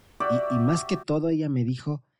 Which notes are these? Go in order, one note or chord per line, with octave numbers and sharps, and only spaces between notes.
F#4 G4 D5 E5